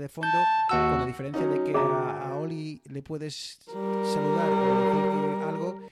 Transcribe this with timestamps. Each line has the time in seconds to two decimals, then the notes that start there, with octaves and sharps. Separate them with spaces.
0.23 A5 G6
0.69 D#2 F#4 F#5 E6
1.34 F#3 C#4 D#4
1.74 D2 G#4 E5 A#5
3.72 G3 A#4